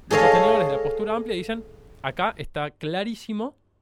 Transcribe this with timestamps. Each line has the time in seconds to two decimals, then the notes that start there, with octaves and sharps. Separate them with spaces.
0.10 G#4 A4 C#5 D#5 F5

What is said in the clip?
los sostenedores de la postura amplia dicen, acá está clarísimo,